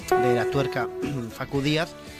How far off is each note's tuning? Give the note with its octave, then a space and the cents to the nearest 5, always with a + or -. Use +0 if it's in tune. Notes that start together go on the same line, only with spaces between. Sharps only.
F#4 -5